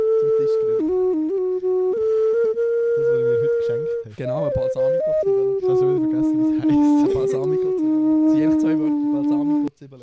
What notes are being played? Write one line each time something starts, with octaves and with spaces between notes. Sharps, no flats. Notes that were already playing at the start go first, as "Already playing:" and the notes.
Already playing: A4
D#4
F#4
D#4
G4
F#4
F#4
A#4
A4
A#4
A4
A#4
D#5
D5
C5
C5
D#5
G4
F#4
D#4
D#4
D4
G4
F#4
D#4
D4